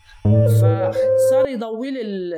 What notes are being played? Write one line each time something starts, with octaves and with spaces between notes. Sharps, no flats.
G#2
A2 D5
A#4
B4
C#5
C5